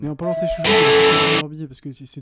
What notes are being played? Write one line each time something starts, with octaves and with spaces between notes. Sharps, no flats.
E5
F#2 E3 A4